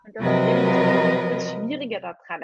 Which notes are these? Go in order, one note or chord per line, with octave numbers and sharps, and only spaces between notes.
C3 F3 F#3 A#4 B4 D#5